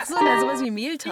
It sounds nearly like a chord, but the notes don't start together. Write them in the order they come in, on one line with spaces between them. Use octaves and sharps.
A#5 G4 D#5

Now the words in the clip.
ach so, na, sowas wie Mehltau.